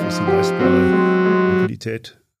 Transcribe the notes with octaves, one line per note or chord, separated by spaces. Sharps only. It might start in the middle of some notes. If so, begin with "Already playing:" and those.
Already playing: F3 G#3 D#4
G4
F#3 C4
G#3
G#3